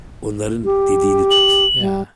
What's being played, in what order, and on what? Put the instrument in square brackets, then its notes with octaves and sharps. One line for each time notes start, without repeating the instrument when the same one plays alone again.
[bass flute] G4
[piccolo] F#7
[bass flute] G3